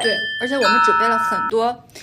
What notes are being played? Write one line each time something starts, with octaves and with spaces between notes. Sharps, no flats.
A6 G7
A#5 E6 F#6 G#6 D#7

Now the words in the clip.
对，而且我们准备了很多